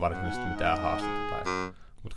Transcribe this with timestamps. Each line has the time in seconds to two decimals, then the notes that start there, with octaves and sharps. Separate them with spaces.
0.12 F#2 F#5
0.23 G#2
0.35 B2
0.46 G#2
0.56 D#5
1.02 G#4
1.46 F#2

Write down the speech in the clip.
varsinaisesti mitään haastetta. Tai... Mutta